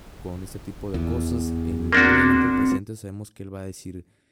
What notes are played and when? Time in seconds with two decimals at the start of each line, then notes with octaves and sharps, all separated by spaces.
0.94 E2
1.92 A#3 C4 D4 F#4